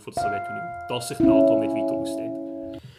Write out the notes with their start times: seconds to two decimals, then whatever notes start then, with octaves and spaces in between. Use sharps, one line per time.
0.17 F5
1.20 C#4 E4